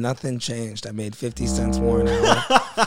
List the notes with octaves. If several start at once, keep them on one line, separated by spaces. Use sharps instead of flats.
C2
A#4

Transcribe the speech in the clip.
Nothing changed. I made fifty cents more an hour,